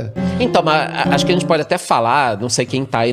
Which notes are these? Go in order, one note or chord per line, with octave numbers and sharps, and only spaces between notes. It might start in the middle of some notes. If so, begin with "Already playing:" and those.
F2 C3 F#3
E3 F4
D3 F3 C#4 F4 G5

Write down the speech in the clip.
Então, mas a- acho que a gente pode até falar, não sei quem tá aí